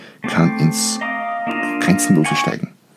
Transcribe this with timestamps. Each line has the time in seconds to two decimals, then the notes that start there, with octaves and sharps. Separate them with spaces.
0.24 A3 C4 D6
1.01 D#5 F5 A#5 D6 D#6
1.47 A#3 D4 F4 D#5
2.25 F#5 G#5 C#6 D6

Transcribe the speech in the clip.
kann ins Grenzenlose steigen.